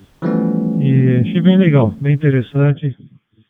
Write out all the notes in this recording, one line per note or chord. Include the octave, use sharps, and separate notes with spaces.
E3 F3 G3 A3 B3 C#4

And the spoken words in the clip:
E achei bem legal, bem interessante.